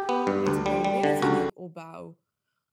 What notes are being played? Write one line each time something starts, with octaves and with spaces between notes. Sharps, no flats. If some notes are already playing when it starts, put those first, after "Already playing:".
Already playing: G4
B3
G2
D2
G3
G3
D3
C#2 F#4